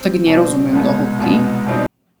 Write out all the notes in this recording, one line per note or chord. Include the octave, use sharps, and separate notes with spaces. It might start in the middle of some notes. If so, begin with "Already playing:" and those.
Already playing: C4
B2 G3 C4
C2 B2 G#3 B3
C2 B2 G#3 B3
B2 G3 C4 D#4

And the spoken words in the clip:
tak nerozumiem do hĺbky.